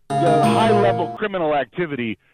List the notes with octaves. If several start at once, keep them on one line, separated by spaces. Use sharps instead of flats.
C#3
C#3
A#2 E4
A#2